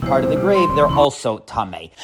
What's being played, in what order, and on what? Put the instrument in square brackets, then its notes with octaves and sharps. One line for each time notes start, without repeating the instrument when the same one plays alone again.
[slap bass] B2 F3 G3 [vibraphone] E4 C5
[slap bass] G3
[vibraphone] C6
[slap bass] E1
[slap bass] D2 C#3 [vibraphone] E4 B5 C#6